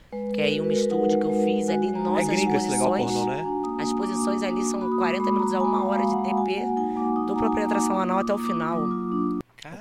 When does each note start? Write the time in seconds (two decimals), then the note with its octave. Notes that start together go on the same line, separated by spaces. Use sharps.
0.12 G#3 B4
0.32 G#3
0.39 A#4
0.52 F#4
0.64 B4
0.71 G#3 A#4
0.82 B4
0.90 D#4 F#5
1.10 G#3
1.30 G#3
1.50 G#3
1.68 F#4 G#5
1.88 G#3
1.95 A#5
2.07 D#4
2.21 G#5
2.27 G#3
2.47 F#4 F#5
2.66 F#4
2.86 G#3
3.06 F#4
3.20 A#5
3.25 F#4 G#5
3.45 D4
3.64 A#3 D#6
3.83 A#3
4.03 A#3 D6
4.22 F#4
4.42 F#4
4.62 A#3
4.81 F#4 B5
4.92 D#6
5.01 G#3 D6
5.20 G#3 B5
5.39 F#4 A#5
5.60 F#4 G#5
5.79 G#3
5.86 F5
5.99 G#3
6.12 F#5
6.19 G#3
6.37 F#4 G#5
6.57 A#3 F#5
6.77 D#4 G#5
6.96 A#3 D6
7.16 D#4 D#6
7.35 D#4 A#5
7.47 G#5
7.54 A#3 A#5
7.74 A#3 D6
7.94 F4 D#6
8.14 A#3
8.20 D6
8.34 A#3
8.45 D6
8.52 F4
8.72 F#3 D6
8.91 F4
9.12 D4